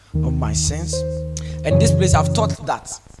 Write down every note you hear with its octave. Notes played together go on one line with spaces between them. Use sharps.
D#2 D#3
C5
F#2 C#3 E3 C#5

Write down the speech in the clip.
of my sins. And this place I've taught that